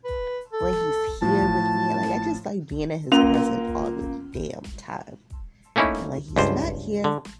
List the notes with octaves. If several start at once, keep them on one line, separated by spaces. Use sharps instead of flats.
B4
A4
A2 F3 A5
A#3 C#4 F4 F7
A3 A#3 C#4 D#4 E4
C#2 G2 C5
D3